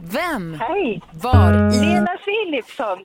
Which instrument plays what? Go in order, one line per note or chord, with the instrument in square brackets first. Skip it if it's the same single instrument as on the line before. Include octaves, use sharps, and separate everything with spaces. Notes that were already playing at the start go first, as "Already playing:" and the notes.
[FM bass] F#2 [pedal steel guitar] G#3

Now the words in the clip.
Vem? Hej! Var i? Lena Philipsson.